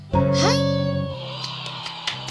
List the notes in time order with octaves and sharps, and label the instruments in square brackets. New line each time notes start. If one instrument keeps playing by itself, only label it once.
[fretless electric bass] F#2 C#3 [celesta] C5 A#5 [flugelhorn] C#5